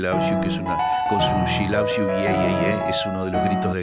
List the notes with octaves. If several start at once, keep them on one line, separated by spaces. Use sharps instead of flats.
F#2 E3 E5 G#5
G#5 B5
F#5 A5
F#5 A5
F#5 A5
E2 B2 F#3 D#5 F#5
B4 D#5
B4 D#5
C#5 E5
F#2 C#3 E3 F#5
E5
D#5
C#5 E5
E5 G#5
A2 F#3 D#5 F#5